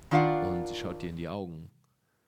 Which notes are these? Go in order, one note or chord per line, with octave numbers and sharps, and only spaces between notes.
D#3 D4 F4 D5 F5 F#5